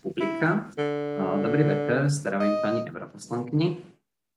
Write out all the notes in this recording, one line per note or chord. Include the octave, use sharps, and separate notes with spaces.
E4
D3
D#5